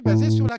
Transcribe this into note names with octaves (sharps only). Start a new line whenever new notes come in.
A2